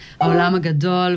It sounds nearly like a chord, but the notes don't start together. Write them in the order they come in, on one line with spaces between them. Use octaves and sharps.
F#5 G4 F4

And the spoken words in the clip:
העולם הגדול,